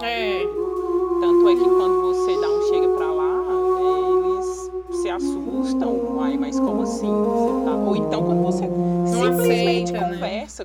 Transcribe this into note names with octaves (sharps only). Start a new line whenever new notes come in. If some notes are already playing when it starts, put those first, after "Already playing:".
F#4
G#4
F4
F#4
F#4
F4
F#4
F4
F#4
F#4
G#4
F#4
F#4
F4
C#4
A#3
C4
A#3
C4
C#4
C4
G#3
A#3
G#3
A#3
C4
G#3
D#3
F3
F#3
F3